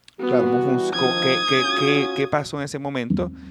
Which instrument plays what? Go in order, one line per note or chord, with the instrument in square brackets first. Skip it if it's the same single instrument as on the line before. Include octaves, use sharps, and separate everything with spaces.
[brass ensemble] E3 G3 F#4 [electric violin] B3
[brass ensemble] D#3 F3 [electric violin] D#6 G#6
[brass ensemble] C#4 F4 F#4